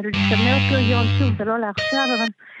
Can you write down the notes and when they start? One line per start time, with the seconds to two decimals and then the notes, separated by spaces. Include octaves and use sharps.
0.14 G2
1.79 D#5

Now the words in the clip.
לשמר פריון, שוב, זה לא לעכשיו, אבל